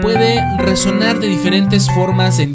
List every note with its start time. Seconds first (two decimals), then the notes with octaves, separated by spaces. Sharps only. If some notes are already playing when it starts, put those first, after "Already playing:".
Already playing: F#3
0.15 B2 G5
0.36 E2 G5
0.58 B3 C5
0.80 F#3
1.02 D4
1.24 D4
1.46 G3
1.67 C3
1.89 F#3 A5
2.11 B2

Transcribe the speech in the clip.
puede resonar de diferentes formas en